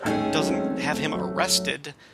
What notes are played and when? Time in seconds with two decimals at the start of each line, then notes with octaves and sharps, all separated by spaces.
0.05 D#3 G#3 A3 C#4 G#4
0.17 A3
0.39 F#3
0.50 C4
0.93 A3
1.15 F#3
1.37 F#3